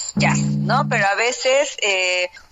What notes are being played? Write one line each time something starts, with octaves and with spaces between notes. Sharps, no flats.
D3 G#3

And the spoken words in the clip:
jazz, ¿no? Pero a veces eh,